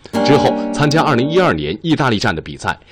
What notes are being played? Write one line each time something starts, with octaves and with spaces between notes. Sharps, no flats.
G3 G#3 A#3 C#4 D4 G5